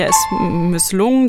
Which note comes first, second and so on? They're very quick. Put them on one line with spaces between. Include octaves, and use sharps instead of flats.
C#6 A5 C6